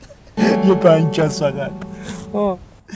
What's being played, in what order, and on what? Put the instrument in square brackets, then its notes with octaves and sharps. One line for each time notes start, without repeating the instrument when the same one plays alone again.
[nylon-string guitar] E3 F#3 G3 A3